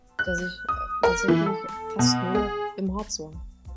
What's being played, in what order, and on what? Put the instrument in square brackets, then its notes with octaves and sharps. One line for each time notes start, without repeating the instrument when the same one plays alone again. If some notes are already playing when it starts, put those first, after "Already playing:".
[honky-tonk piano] F#6
D#6
A#4
E3
A4
B2
G#4